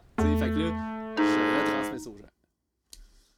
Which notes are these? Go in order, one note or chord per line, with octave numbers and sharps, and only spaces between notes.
E2 A3
G#2 D#4